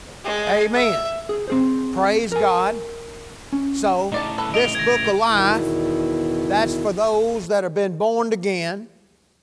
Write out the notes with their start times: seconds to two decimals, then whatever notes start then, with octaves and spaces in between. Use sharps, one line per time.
0.24 G#3
0.74 E5
1.29 G#4
1.48 C4 G#4 C5
2.32 A#4 G#5
3.52 C#4
4.12 A2 C#3 D#4 D5 A5
4.38 A4 B4
4.54 D#5 D7 F7 G7
4.75 G#6 A#6
5.30 E2 B2 D#3 E4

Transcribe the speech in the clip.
Amen. Praise God. So, this book of life, that's for those that have been born again.